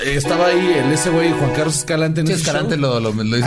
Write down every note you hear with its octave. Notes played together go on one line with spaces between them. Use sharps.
D#4 F#4 B4 F#5 G#5 A5